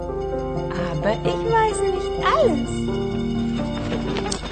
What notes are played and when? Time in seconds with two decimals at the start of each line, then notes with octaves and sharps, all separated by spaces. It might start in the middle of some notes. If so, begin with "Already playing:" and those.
Already playing: F3 C4
0.09 G4
0.32 C4
0.55 F3
0.78 F3
1.02 F3
1.25 F3
1.49 F3
1.71 G4
1.96 G4
2.18 F3
2.42 A#2
2.65 A#2
2.88 G3
3.12 A#2
3.35 A#2
3.58 D4
3.81 A#2
4.05 G3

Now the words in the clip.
Aber ich weiß nicht alles.